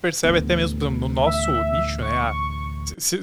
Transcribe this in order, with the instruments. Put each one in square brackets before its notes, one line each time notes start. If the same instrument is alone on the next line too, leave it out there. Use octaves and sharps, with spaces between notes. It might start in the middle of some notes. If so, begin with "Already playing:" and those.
[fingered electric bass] A1 D2 B3
[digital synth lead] E5
C#6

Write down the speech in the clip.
percebe até mesmo, por exemplo, no nosso nicho, né? a- se,